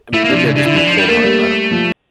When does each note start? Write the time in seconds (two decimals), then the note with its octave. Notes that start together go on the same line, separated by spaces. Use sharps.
0.13 A3 E4
0.24 A#3
0.29 F3 D4
0.44 C#3
0.55 C#3 D4
0.65 D3 E4
0.76 E3 D4
0.87 F3 D4
0.98 G3
1.08 A3 A#3
1.24 G3
1.71 F3